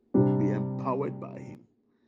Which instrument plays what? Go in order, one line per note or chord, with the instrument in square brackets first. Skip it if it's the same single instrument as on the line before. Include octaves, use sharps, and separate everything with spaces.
[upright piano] C3 G3 D4